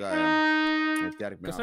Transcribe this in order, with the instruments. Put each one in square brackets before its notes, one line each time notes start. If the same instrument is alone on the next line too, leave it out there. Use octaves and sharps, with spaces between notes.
[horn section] D#4